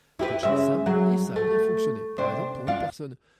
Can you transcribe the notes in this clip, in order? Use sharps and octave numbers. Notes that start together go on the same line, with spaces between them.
E4 G4 B4
C#3 G#3 E5
F#3 G#4
A3
C3 D4 C5
D4 F4